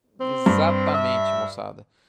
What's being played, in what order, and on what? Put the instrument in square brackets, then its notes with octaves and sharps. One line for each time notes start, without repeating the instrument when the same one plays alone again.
[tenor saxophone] C4
[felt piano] G2
[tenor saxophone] E5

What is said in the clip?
Exatamente, moçada.